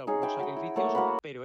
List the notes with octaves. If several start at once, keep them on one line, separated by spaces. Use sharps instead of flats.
D#4 G#4 C#5 F5
E5 G5 B5
F#4 G5
E4
A3 A#3 C#5 F#5
A#3 F#4 B4